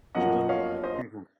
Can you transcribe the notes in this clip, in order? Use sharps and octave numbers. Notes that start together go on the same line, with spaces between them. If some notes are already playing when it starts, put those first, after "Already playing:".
F#2 F3 A#3 C#4 D#5 F#5
C#5 F5
C5 D#5